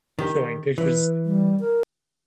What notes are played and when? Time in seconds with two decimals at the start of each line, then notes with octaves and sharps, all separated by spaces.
0.19 D#3 G4
0.78 E3 B4
1.25 G3
1.60 A#4